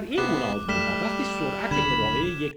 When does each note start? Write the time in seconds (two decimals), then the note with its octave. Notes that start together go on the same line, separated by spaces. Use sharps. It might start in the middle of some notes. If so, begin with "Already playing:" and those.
0.18 C3 B3 D6 F#6 C7
0.68 G3 A3 F6 B6 E7
1.71 D#1 D3 B5 G#6 E7